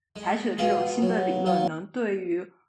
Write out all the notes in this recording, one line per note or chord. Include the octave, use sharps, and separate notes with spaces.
G#3
B2 F4 G#4
F#3
F#3 F4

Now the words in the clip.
采取的这种新的理论能对于